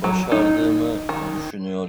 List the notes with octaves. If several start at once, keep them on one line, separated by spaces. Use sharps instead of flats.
F#3
D#4
D#3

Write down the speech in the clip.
başardığımı düşünüyor